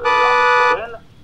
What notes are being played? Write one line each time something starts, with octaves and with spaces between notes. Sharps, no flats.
B4 A5 D6 D#6 F#6